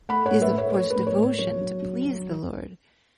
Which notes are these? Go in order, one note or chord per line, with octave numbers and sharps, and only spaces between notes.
A3 F#5 B5
C#5 F#5
A2
B4 E5
A3
C#5
A3 C#5
B4
A2
C#5
A2
C#5
F#3 C#5
F#3
F#3
F#3